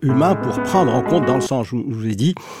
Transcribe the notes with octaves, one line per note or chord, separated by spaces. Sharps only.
A2
G#3
B3
B3
F#4
F#4
G#3
F#4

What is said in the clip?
humain pour prendre en compte, dans le sens, je vous ai dit,